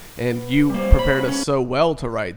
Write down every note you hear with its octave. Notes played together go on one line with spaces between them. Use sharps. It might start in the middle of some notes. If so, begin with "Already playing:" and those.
B3 B4
G3 A#3 C5 C#5
B5
C#3 B3 D4
C#4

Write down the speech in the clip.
and you prepared us so well to write.